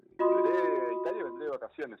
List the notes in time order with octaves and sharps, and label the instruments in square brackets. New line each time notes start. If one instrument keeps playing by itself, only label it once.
[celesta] F4 F#4 D#5 B5 C6 D#6